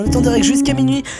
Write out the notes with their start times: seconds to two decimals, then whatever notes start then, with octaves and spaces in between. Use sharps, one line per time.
0.06 D#2 C#3 C#4
0.37 C#4
0.68 C3 C4